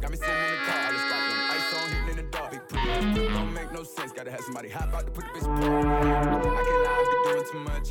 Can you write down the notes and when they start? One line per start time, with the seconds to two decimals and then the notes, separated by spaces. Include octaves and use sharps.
0.22 D4 D#5
0.58 C#4
0.89 G#4
2.73 B2 A#5
2.85 F#4 F5
3.01 G#3
3.15 A4
3.28 G#2
5.42 D3
6.38 B4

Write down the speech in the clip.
Got me sitting in the car, all this goddamn ice on, hitting in the dark. Big pretty ass whip don't make no sense. Gotta have somebody hop out to put the bitch apart. Damn, I can't lie, I be doing too much.